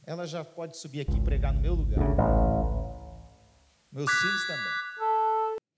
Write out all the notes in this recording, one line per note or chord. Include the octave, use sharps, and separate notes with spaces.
G#1 C#2
D2 C#3
A1
D6 F#6 G#6 B6
A4